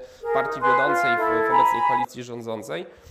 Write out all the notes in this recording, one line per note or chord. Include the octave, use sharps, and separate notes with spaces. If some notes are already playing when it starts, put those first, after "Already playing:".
G#4 A#4
D#4
B4 G#5 C6 F#6
F4
E4 A4
G#5 A#5 B5